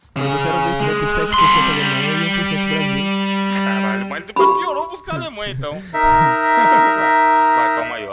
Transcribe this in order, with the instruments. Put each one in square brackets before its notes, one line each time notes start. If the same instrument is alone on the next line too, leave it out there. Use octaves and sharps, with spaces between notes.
[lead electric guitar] C#3 G#4
G#3
[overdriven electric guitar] G3 C6
[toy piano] G4 B5
[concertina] D#4 A#4 E5